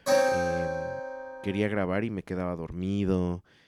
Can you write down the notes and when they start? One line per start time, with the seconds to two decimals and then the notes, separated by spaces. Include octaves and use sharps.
0.06 C4 D#4 C#5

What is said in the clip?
em, quería grabar y me quedaba dormido,